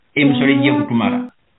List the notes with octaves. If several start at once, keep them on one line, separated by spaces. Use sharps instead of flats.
C#4
B3
C#4
D4
B3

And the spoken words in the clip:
emisolo egiye kutumala